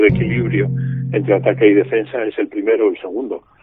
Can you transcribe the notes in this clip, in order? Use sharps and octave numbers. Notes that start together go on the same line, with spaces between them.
C3 F3 F#3 A#3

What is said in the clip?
de equilibrio entre ataque y defensa es el primero o el segundo.